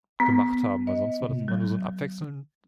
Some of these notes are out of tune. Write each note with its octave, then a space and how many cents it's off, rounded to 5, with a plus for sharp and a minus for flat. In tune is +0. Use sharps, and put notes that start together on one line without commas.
B3 +15
D#5 +15
F#3 +20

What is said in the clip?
gemacht haben, weil sonst war das mhm. immer nur so ein Abwechseln,